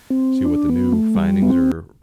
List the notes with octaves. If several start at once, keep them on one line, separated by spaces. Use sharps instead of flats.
C4
D4
B3
A3
G3
B3
C4